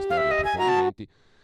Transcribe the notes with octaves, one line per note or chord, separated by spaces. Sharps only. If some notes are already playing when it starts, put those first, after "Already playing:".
Already playing: G4
F5
E5
D#5
G#5
F#4 A#5
A5